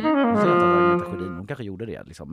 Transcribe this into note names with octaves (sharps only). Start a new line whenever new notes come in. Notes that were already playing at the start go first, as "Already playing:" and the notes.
D#4
C#4
A#3
G#3
F3